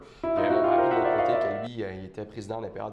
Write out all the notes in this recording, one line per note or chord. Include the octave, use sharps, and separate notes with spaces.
E4
D#4 F4
E4 F#4
F4 G4
A#4 C5
E5 F#5
D5 E5
D#5 F5
D5 E5